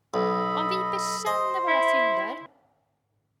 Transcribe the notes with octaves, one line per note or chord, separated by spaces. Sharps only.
B1 A4 D#5 B5
C5 D#5
E4